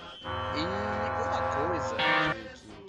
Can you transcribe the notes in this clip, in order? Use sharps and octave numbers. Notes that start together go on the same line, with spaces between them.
E2 G#2 E3 F#4 C5
D#3 E3 C5 D5